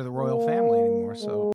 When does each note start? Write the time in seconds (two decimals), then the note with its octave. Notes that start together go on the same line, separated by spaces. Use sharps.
0.16 A#3
1.22 G#3